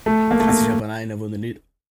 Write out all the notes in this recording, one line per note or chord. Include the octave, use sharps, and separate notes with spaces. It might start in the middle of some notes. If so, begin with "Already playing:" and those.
A3
A#3
A3
A#3